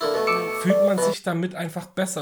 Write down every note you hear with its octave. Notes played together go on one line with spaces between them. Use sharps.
D3 A#3 E4
B2 A3
D6 E6 C#7
D5
B2 E3 B4